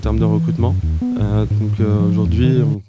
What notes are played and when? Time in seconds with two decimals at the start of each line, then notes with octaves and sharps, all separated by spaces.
0.04 C2
0.20 E3
0.59 F#2
0.83 D#2
1.01 B3
1.19 A1
1.50 G#2
1.78 G2
2.00 F3
2.25 E2
2.44 D#3
2.56 D3